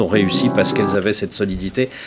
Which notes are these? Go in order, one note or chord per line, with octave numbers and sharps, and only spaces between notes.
E3 F#3 C4 F#4
C3 G3 C4 C#4 E4 B4
D3 B3
D#4 G4 G#4